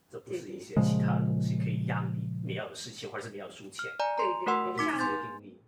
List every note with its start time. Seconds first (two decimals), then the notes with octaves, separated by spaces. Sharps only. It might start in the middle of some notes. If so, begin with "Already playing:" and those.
0.77 A#2 C#3 F3 G#3
3.79 F6
4.00 D5 G#5 A#5
4.18 A#5 C6
4.46 A3 F#4 A#4 F#5 C6 E6
4.78 D#4 D6 B6
4.99 G#5 C6 G6 A6